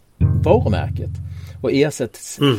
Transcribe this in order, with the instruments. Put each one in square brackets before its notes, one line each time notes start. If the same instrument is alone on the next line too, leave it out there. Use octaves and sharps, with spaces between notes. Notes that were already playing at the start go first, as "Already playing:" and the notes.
[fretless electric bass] F2 G#2 C3 D#3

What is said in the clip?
varumärket och ersätts mm.